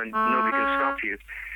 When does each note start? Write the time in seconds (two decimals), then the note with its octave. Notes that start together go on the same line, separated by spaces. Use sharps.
0.14 A3
0.52 C#4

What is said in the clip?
and nobody can stop you.